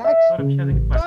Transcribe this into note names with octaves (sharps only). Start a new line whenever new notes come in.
E5
C#3
A1